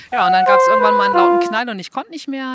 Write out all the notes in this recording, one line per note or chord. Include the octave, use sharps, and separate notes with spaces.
F#5
C5
B4
F4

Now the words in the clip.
Ja und dann gab es irgendwann mal einen lauten Knall und ich konnte nicht mehr.